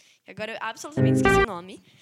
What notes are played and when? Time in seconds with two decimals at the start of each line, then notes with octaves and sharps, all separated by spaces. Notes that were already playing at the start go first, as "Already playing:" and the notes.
0.97 G#2 C3
1.25 A1 G4